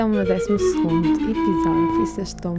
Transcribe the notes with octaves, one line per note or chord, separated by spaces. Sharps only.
B4
A#4
A#4
G#4
F#4
D#4
E4
D#4
D4
E4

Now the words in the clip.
é o meu 12 episódio, por isso eu estou